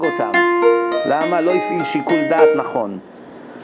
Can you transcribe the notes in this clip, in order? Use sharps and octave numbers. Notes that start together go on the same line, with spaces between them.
F4
F4
A#4
D#5
D#4
G#4
F5
D#4
A#4